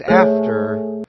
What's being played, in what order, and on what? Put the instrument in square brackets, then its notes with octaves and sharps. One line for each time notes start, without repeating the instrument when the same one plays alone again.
[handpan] A3 G#4 [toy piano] C5 C#5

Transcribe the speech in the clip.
after